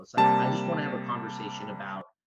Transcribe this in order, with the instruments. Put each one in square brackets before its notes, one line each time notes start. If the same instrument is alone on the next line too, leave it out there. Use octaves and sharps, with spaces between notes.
[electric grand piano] C3 G3 A#3 A5